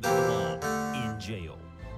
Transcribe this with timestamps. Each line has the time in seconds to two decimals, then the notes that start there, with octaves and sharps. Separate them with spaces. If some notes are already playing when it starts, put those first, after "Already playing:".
0.04 C3 E3 A#3 G4
0.62 D3 A3